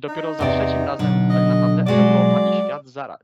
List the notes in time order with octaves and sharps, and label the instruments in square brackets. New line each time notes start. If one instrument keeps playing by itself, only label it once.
[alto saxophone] D#4
[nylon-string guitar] E2 C3 D5
[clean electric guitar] B1 [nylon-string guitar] D3
[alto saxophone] D#5
[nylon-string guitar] F#3 G#3 F#4 [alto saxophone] D5